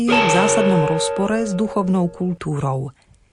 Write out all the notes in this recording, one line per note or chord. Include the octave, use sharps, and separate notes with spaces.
G#4 A#4 C#5 A5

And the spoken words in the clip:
je v zásadnom rozpore s duchovnou kultúrou.